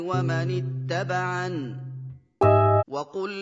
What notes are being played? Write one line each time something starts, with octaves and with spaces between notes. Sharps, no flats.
C3
G#2 G4 D#5 E5 G#5